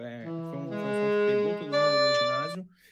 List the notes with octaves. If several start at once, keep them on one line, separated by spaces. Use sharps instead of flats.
E3
G#3
D5